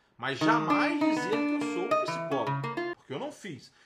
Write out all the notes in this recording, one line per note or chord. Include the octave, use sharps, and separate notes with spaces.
D#3
D4
D#4
B3
D4
A#3
D#5
E3
C#4
C#3
A#3
F4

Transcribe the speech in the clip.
Mas jamais dizer que eu sou um psicólogo, porque eu não fiz.